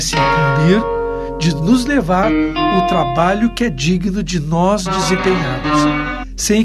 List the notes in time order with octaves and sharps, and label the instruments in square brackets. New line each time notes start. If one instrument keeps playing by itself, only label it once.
[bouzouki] C#3 A#4
[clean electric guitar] D#3
F4
[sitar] F#3
B3
A#2
C#4
D3
B3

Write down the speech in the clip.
se incumbir de nos levar o trabalho que é digno de nós desempenharmos, sem